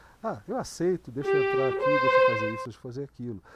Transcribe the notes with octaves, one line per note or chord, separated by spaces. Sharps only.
G4
C5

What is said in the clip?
Ah, eu aceito, deixa eu entrar aqui, deixa eu fazer isso, deixa eu fazer aquilo,